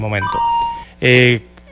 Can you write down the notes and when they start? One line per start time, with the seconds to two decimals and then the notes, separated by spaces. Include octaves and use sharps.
0.16 G6
0.22 B5
0.27 D6
0.32 A#5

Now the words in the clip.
momento. Eh,